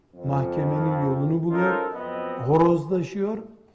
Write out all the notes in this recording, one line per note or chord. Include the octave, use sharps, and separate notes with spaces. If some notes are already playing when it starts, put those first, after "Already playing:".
F2
C#4 D#4 F4 A4 A#4 C5
F2 F#3 B3 C4 D#5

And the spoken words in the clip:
Mahkemenin yolunu buluyor. Horozlaşıyor.